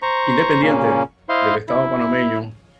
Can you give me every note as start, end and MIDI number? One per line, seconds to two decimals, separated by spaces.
0.02 0.61 72
0.02 0.61 82
0.02 0.61 85
0.62 1.03 46
0.62 1.03 49
0.62 1.03 58
0.62 1.03 61
1.29 1.55 64
1.29 1.55 72
1.29 1.55 75
1.29 1.55 77
1.29 1.55 84
1.68 2.38 64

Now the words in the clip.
independiente del Estado panameño,